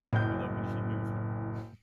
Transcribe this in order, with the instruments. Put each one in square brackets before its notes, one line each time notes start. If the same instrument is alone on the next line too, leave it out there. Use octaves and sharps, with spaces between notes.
[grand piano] F#1 B1 G6 [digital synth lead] A2